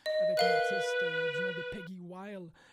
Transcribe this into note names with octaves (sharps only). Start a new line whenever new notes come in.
D#5
A#4 B4 F5 F#6